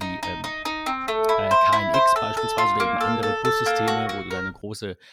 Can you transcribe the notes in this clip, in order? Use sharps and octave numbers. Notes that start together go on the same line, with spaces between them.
D#4
D#4
D#4
D#4
C4
A3
E4
C5
E4
C5
A4
A4
F4
A#3
A4
A4
A4
A#3
F#4
F#4
A#4